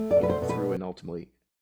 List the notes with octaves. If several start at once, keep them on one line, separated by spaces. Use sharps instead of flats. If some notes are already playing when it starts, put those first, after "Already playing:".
Already playing: A3
D5
B2
B4
C5
B2
B4